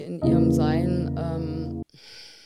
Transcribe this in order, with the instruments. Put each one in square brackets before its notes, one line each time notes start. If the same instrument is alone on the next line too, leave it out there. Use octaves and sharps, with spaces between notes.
[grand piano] E2 C#3 E3 A#3 D#5